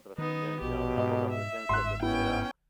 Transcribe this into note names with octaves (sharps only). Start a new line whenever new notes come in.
D#3 B3 D#4
A#1 B2 G4
G#2 D#5
E5
G1 G#2 C6 F#6
B3 C#4 E4 G5